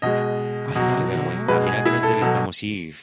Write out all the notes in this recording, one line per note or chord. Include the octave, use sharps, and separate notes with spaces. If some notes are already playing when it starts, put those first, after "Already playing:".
B2 G#3 D#5
B2 F#3
B2 G#3 B4
G#4
E4
A4
B2 F#3 A4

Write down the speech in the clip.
Ay, ¿Juan qué vergüenza. algo? Mira que lo entrevistamos, sí.